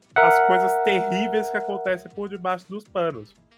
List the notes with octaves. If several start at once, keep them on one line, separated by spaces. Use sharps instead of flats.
A#4 E5 F#5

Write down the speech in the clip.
as coisas terríveis que acontecem por debaixo dos panos.